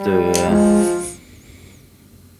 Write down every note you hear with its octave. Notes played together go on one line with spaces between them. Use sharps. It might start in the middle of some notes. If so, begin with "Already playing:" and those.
Already playing: G3
F3 G#3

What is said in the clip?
du eh,